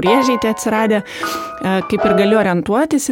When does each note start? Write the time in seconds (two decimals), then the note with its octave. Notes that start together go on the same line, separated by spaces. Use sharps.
0.06 C#5 F#5 G#5 A#5 C6
0.77 B4
1.20 E4 D#6
1.81 D6
1.98 G#4 D#5 E5 F#5 E6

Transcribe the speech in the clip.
rėžiai tie atsiradė, kaip ir gali orientuotis